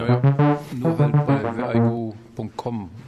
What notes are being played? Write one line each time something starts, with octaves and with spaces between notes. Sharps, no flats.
B2
C#3
D3
E3
D3
D3
C#3
A#2
B2
A#2